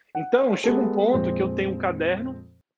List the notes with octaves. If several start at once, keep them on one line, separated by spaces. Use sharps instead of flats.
F#5
G#3 B3 G4 A4
F2 A#2 G#3 C4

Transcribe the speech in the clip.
Então, chega um ponto que eu tenho um caderno